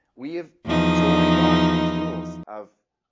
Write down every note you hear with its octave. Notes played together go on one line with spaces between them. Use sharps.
E2 F3 D#4